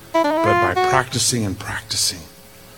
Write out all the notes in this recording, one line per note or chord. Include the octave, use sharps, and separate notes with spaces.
E4
D4
D#4
E4
F4
F#4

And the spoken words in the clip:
but by practicing and practicing.